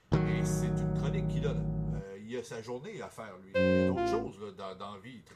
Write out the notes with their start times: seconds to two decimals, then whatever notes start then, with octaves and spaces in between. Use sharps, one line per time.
0.12 A1 D#3 E3 F#3
3.55 F#2 C5
3.97 A1 F4